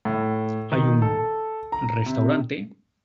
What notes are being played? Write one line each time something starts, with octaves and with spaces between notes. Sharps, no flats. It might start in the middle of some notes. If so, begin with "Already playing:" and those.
A2
D#3
A4
A#5
C3